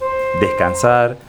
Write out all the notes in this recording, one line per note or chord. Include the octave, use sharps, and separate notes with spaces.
C5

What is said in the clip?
descansar.